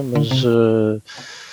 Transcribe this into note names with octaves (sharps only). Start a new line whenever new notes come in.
D3
C3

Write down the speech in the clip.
Mas, uh,